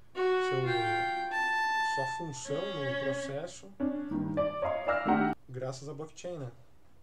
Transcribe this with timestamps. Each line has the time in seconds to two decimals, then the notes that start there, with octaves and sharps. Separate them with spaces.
0.16 F#4
0.65 F4 G5
1.32 A5
2.48 C#4
3.80 C#4 D4
4.11 G2 D#3
4.37 D5
4.62 C#5 D#5 F5 C6
4.87 D5 F5 E6 F6 A#6
5.05 D#3 A3 D4 G4 F#5 G5